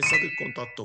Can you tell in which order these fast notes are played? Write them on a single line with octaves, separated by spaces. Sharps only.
D#7 C#7 E7 B6